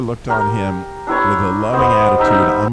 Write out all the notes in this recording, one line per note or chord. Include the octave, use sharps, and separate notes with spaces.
G4 A#4
D4 E4 G4 C#5
B3 C5 D#5
G3 D#4 E5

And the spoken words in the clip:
looked on him with a loving attitude. I'm